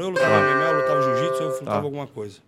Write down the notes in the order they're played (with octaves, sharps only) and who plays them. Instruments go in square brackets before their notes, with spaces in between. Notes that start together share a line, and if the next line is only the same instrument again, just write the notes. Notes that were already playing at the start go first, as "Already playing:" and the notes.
[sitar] C3 C5